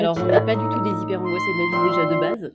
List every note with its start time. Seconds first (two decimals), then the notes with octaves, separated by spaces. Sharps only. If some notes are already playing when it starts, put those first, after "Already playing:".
0.16 A2 F#5
0.51 D#4 E6
1.24 C6
1.72 C4 F4 D5 E5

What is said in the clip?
Alors, on n'est pas du tout des hyper angoissés de la vie déjà de base,